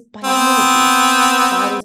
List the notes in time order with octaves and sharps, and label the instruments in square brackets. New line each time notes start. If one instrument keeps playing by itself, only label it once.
[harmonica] B3 C4